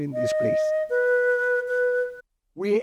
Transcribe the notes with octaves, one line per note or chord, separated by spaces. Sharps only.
D#5
B4
B4